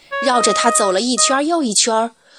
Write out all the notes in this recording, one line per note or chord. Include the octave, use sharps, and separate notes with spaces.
C#5
D#5
D#5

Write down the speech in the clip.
绕着它走了一圈又一圈，